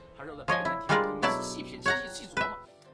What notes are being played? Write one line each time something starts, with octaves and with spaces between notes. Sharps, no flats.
F3 C#5 D#5 G#5
E4
G3 G#3 D4 F4 A#4 D5
B2 F#3 E4 D5 A5
C#5 F#5 A#5
B4 E5